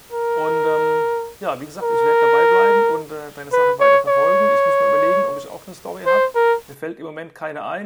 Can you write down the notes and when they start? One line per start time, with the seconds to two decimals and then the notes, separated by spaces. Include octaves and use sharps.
0.12 A#4
1.82 A#4
3.52 B4
3.80 C#5
4.08 C#5
6.06 C5
6.35 A#4